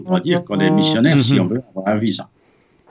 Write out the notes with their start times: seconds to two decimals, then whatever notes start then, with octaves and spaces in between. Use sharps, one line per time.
0.08 F#3
0.30 F3
0.53 D#3